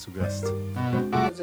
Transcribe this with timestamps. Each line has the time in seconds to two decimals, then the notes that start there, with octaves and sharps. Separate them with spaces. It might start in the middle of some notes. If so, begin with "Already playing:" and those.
0.20 G2 D#3 C5 D5
0.43 G4 A#4
0.76 B2
0.92 G2 G#3 C4 D4 F#4 C5
1.13 E1 C3 G3 A3 F4 F#4 G#4 D6